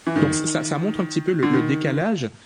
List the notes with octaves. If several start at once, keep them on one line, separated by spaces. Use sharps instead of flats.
E3
D#3
D3
D#3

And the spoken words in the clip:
Donc ça, ça, montre un petit peu le, décalage